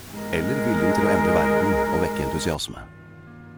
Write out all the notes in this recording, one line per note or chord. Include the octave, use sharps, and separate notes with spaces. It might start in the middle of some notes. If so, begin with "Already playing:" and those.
G#3 A#4